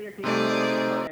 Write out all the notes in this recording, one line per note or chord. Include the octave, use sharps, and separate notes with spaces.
C3 A3 D#4 G#4 C5 D5